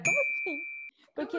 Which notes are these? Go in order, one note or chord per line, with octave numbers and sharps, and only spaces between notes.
D7 D#7